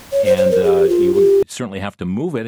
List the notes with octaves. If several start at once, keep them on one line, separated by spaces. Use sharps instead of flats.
C#5
C5
C5
A#4
G#4
G4
F4
G4